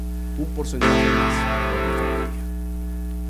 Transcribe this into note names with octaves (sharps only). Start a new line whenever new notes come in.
A2 C3 A3